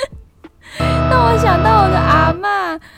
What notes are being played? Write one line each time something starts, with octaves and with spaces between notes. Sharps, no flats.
D#2 B2 E5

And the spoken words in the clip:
让我想到我的阿妈。